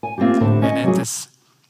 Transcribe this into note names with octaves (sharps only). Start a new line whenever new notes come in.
G#5
A#3 C4 D#4 F4 G4
A2 D3 C4 G4 A5
C#4 D#5
F#3 G3 F#4 G#4